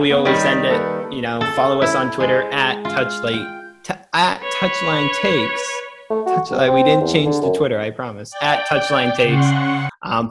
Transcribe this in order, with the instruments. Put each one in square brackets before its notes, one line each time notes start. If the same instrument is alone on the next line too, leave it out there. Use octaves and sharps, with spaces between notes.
[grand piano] B3
[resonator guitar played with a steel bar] D#3 G3 [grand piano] C#5
[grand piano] A#3 A4 B4
[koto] A4
E4
G#3
F4
G5
[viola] B4 C#5
[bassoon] A3
F#4
C3
C4
E2
D3
F#2
[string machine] D5 G5
C#3 F#5 C6 C#6